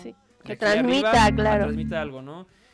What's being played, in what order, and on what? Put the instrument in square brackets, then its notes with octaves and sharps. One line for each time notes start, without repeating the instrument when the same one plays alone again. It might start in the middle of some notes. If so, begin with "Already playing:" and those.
[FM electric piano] D2 A2 D3 A3 C4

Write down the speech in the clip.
Sí, De que arriba, transmita, claro. transmita algo, ¿no?